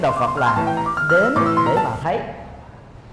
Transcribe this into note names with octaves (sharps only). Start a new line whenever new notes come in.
C6
D6
C6
F6
C6
A2 E3 A5
G5
A#5
D6
F6
F6
E6
A2 E3 D6
E6
C6
A#5
A5